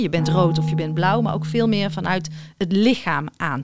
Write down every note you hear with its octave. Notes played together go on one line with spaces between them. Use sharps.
D#3 B3 A#4 B4 G#5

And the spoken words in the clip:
Je bent rood of je bent blauw, maar ook veel meer vanuit het lichaam aan